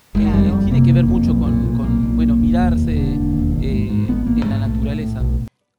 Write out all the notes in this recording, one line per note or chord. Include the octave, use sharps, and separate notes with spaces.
F#1 G#3
F2 G3
F#1 G3
C3 A#3
F#1
F2
B1
A#2
A#2
B1 A#3
B1
A#2
E1
D#2
E1
D3
E1
D#2
A1
G#2
G#2
A1 B3
A1 A#3
G#2 A3
B1
A2
A2
B1